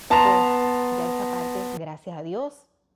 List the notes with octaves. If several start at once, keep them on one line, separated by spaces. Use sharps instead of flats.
B3 A5 A#5 C6 F7